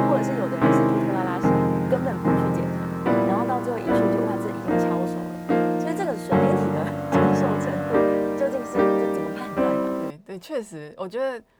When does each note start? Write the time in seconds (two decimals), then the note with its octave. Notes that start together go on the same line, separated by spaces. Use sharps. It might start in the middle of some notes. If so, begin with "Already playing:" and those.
Already playing: C3 D#3 G#3 C#4 E4
0.61 C3 D#3 G#3 C#4 E4
1.43 F2 C3 D#3 G#3
2.24 F2 C3 D#3 G#3
3.06 A#2 G3 B3 E4
3.87 A#2 G3 B3 E4
4.68 F3 A#3 D#4
5.49 F3 A#3 D#4
6.31 G2 D3 F#3 A#3 C#4
7.12 G2 D3 F#3 A#3 C#4
7.93 G3 A#3 D#4 G4
8.75 G3 A#3 D#4 G4
9.57 G3 C4 E4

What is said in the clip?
或者是有的人是拖拖拉拉型，根本不去检查。对。然后到最后一去就哇，这已经超熟了。所以这个水晶体的 承受程度究竟是这怎么判断的？对对，确实，我觉得。